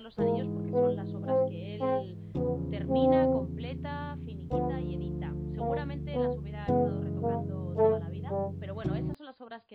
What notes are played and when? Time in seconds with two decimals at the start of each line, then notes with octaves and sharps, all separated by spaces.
0.18 G#2 E3 G#3 A#3
0.73 B3
1.27 C4
1.81 C4
2.35 E2 C#3 F3 B3
2.90 C4
4.51 D2 D3 F3 B3
5.60 A#3
6.14 B3
6.68 F#2 C#3 E3 G#3 B3
7.22 A#3
7.76 A3
8.30 G3
8.84 D2 C3 D#3 F#3